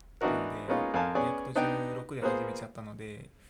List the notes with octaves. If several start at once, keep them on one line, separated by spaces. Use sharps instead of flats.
E3 B3 D4 D#4 F#4 A#4
G#3 A#3 B3 C#4 D#4 F4
F2 A#4 F5 G#5 A5
B3 C#4 G#4 D5 G#5
B3 D4 D#4 B4 D#5 G5
A#3 B3 F4 G#4 C5